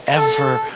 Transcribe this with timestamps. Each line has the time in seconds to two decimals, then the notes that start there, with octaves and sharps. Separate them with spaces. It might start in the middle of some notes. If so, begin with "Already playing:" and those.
0.16 A4